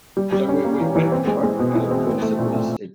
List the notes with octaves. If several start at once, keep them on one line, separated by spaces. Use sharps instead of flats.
G3
G3
C#4
A#3
E3
E3
C4
G#3
G#3
B2
E4
C4
A3
A3
A#2
A3